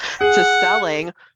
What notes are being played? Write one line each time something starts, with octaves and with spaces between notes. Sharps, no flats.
G#4 F#5